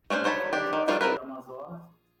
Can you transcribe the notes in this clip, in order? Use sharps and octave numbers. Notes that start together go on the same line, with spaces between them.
A3 C#4 D4 B4 C5
F#3 C5 C#5 A5 B5
D4 G4
D#3
D#3 F3 G3 D4 F4
C4 F4 A#4 B4